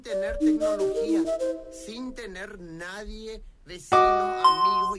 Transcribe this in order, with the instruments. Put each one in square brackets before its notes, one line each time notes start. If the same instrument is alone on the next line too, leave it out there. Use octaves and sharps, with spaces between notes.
[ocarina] D5
D#4
D#5
G4
A#4
E4
E5
C5
[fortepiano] F#4 D#5 D6
[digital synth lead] C6